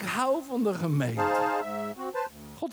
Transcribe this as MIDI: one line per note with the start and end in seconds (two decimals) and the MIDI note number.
1.17 1.60 63
1.17 1.60 68
1.17 1.60 72
1.17 1.60 77
1.17 1.60 81
1.61 1.91 44
1.61 1.91 76
1.97 2.09 60
1.97 2.09 66
2.14 2.26 71
2.14 2.26 72
2.14 2.26 81
2.28 2.55 38